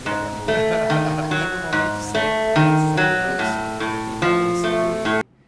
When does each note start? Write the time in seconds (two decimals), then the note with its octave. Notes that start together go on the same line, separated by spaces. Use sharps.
0.06 G#2
0.48 A3
0.90 D#3
1.31 F#3
1.73 G#2
2.15 A3
2.56 D#3
2.97 F#3
3.39 A2
3.80 A2
4.22 F3
4.64 A3
5.05 A2